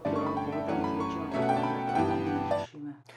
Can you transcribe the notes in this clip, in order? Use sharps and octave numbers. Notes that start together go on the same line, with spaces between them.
G2 D3 A3 C#4 D5
C#6
B5
G5
E5
F#2 E3 A3 C#4 F#5
B5
C#6
B2 A3 C#4 E5
F#5
G5
A5
B5
F#5
G2 E3 B3 G5
G5
F#5
D5